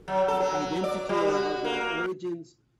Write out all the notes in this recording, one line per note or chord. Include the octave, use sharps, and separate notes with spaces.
F#3
A4
F#3
D5
G3
F#4
A#3